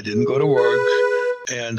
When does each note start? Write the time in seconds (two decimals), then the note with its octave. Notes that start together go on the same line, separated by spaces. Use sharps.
0.07 G#4
0.56 B4